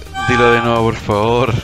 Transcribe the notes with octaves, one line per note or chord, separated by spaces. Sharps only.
G5 G#5 D6